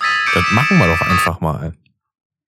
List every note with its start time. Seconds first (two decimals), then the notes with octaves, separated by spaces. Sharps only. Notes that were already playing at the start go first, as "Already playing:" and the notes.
0.01 D#6 E6 G#6 A6 B6 D#7
0.26 D6 G6 B6 C#7 D7
0.44 B6 E7
1.09 C#6 D#6 G#6 A6 B6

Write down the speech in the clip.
Das machen wir doch einfach mal.